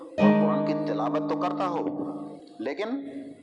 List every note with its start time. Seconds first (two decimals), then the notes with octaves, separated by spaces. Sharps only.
0.18 D#3 G#3 D4 D#5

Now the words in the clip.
اور قرآن کی تلاوت تو کرتا ہو، لیکن